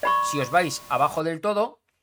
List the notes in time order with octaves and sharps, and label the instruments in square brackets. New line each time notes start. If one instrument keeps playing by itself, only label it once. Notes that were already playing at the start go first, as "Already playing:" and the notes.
[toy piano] D5 B5 C#6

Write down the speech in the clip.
si os vais abajo del todo,